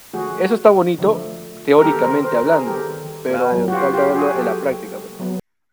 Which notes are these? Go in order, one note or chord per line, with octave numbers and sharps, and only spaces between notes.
D3 F3 A3 F#4 G#4
D3 F3 A3
A#4
D#3 G3 B3 G4 A4
A#4 C5
A#4 C5
G#4 A#4
D#3 G3 B3 G4 A4
F#3 B3
F#4
F4 G4
F4 G4
G4
F#4 G#4
F#3 B3 G4 A4
F#3 B3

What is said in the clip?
eso está bonito, teóricamente hablando, pero Claro. falta verlo en la práctica, pues, ¿no?